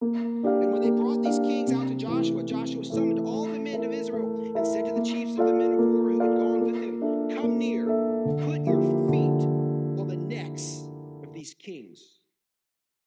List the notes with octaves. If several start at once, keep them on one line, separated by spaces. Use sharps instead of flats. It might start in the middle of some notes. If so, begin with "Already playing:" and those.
A#3
D4 G4 D5 F5
A#3
D4 G4 D5 F5
C3
E3 A3 E4
C3
E3 A3 E4
A3
E4 A#4 E5
A3
E4 A#4 E5
A#3
F4 A4 D5 F5
A#3
F4 A4 D5 F5
A#3
D4 A4 E5
A#3
D4 A4 E5
D3
F3 A#3 E4 G4
D3